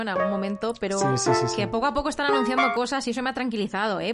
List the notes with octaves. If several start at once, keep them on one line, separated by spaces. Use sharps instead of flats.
C#5 D#5
G4
F4 A4 E5
G#4 A#5
F5 C#6 D6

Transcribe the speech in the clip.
En algún momento, pero Sí, sí, sí, sí. que poco a poco están anunciando cosas y eso me ha tranquilizado, ¿eh?